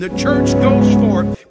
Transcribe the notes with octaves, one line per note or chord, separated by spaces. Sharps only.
C#2 G#2 F#3 G#3 B3 C#4